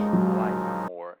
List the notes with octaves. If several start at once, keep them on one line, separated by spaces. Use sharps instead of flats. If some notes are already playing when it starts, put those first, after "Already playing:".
Already playing: D#2 C#3 F3 G#3 A#3 D#4
F#3